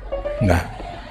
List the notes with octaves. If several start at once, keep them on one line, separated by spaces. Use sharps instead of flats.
C#5
D5
D#5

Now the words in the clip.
นะ